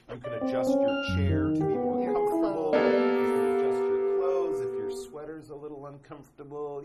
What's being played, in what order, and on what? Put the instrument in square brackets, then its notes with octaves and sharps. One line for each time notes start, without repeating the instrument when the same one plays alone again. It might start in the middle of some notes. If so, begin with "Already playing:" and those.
[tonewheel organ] D5
C4
C#4
F6
F#2
D#3
G4
B3
B3
G#4
E4
[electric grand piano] A#3 B3 A4 [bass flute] G4 [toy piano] D5